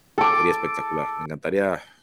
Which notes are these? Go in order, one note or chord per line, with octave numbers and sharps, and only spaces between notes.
A4 D6